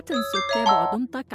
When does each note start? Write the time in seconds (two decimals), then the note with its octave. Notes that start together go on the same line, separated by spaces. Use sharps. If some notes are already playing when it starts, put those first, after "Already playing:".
0.12 C#5 D#6 E6
0.34 D6 G6 C7
0.49 C#5 E5 A#5
0.66 D#5 F#5 A5 C6 E6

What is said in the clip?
تنسوا تتابعوا دمتك